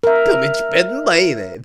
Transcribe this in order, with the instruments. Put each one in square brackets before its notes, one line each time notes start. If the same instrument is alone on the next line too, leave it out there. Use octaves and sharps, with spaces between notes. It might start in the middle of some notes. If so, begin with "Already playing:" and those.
[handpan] A#4 E5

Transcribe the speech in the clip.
pelo menos pede-me bem, né?